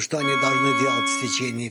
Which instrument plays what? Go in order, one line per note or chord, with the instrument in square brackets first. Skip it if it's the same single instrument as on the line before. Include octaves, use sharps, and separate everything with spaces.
[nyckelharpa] C#4 C#6